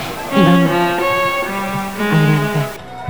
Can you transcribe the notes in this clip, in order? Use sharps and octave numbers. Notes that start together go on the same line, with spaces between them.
C#4
F3
C#5
G3
G#3